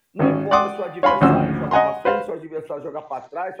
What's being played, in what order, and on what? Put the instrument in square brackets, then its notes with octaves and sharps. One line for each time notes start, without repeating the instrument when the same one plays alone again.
[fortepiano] G#1 C#4
D5 F#5 G5 C6 D6 D#6
C#5 F5 G#5 B5 C6
G#1 D2 F3 C#4 C5 E6
D#5 F#5 G#5 A#5 C6
B4 C5 F5